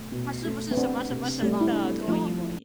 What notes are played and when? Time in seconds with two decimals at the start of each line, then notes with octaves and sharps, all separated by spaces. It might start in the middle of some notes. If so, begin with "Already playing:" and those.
Already playing: B2 A3
0.12 B2
0.44 A3
0.71 B3
0.77 C4 D4
1.10 C3
1.42 G3 A3
1.61 E4
1.72 D4 A4
1.84 C4
1.96 B3
2.08 F3 A3
2.41 E4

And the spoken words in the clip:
它是不是什么什么什么？是的，跟我一模一样。